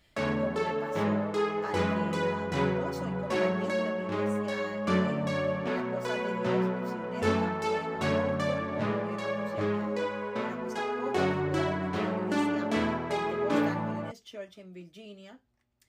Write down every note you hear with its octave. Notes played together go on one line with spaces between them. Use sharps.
E2 D3 A3 C#5
A4
G#2 E3 G#3
G#4
F#2 E3 G#3 B4
B4
E2 C#3 F#3 B4
G#2 F#3 A3 C#5
C#5
G#2 G#3
C#5
F#2 D3 F#3 A3 D5
C#5
B2 F#3 A3
B4
B2 F#3 A3
F#2 E3 A3 A4
A4
F#2 D3 A3 C#5
D5
A2 E3 G#3
C#5
G#2 G#3
B4
B2 A3
G#4
F#2 D3 F#3 F#4
E4
G#2 F#3 A3
D4
E2 B2 A3 E4
G#4
A2 E3 A3 D4